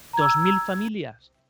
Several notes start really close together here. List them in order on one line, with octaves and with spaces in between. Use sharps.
A#5 G#6 E6